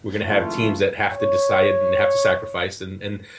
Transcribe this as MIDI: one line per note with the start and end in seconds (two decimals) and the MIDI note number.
0.24 0.80 30
0.24 0.80 52
0.24 0.80 57
0.24 0.80 65
1.11 2.58 73